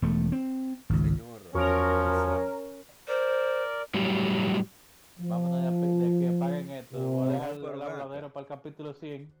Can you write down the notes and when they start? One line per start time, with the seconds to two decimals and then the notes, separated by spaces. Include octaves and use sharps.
0.02 E1 A3
0.32 C4
0.90 G#1 C#2
1.55 E2 F3 C#4 F#4 A#4 C#6
3.08 A#4 C5 D5
3.94 A2 F#3 G3
5.19 F3
6.93 C3